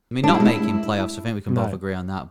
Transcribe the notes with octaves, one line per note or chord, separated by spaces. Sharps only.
D4
G3
E4
G#3
E4